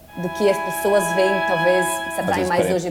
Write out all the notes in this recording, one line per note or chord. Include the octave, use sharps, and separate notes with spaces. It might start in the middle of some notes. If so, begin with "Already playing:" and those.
E4 G#5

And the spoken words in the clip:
do que as pessoas veem, talvez se atraem mais hoje